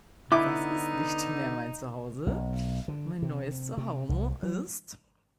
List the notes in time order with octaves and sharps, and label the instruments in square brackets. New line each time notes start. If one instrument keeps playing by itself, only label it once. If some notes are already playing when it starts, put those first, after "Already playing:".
[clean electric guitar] D3 B3 [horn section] D#4 [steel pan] E4 [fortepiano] D6
[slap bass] B1
D3
C3
C3
C2
F#3